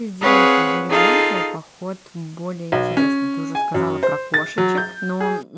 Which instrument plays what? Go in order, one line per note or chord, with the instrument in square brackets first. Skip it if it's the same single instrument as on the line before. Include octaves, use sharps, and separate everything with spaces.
[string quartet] C4 G#4 B4 C#5 F5 F#5
D#4 F4 G#4 A4 F5
[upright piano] B1
C#4
G#5
F#2
C5
A6
F#3
G6
G#4